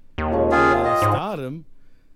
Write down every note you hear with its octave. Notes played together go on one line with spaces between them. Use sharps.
D#2
F3 G#3 C#4
F4 G#4 G5 C6
D#5
G#2 C5 F5